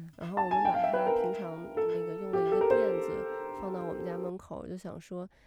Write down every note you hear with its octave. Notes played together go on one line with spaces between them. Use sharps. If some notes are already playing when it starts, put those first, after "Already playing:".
A5
G#5
G5
F5
E5
B4
A#4
A4
G4
A4
A#4
C5